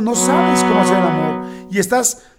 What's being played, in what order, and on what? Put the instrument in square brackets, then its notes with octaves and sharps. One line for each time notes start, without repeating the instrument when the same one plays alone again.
[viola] F#3 B3